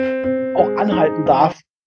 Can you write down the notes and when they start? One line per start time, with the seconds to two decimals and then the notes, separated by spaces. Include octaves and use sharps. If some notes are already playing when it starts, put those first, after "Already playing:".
Already playing: C4
0.24 C4
0.58 G#3
0.92 D#4
1.26 F3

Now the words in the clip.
auch anhalten darf